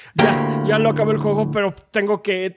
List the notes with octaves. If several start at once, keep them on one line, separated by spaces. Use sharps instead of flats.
D2 A2 A#3 G4 A#4 G5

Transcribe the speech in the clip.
ya, ya lo acabé el juego, pero tengo que.